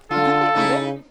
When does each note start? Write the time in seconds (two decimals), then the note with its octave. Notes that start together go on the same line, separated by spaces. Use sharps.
0.11 D3 F4 A4
0.55 C#3 D#4 E4